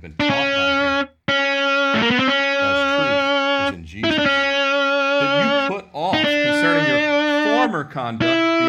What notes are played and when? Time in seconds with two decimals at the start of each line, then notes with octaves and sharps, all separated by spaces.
0.20 D4
0.30 C#4
1.29 C#4
1.94 A3
2.02 A#3
2.10 B3
2.19 C4
2.28 C#4
4.04 E4
4.11 D#4
4.18 D4
4.26 C#4
6.13 D#4
6.24 D4
8.22 E4